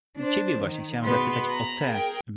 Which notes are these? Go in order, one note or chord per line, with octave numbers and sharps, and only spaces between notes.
D4 C5
D#3
B2 B3 G#4 B4 C6
A#5 B5
G#4 A#4 G5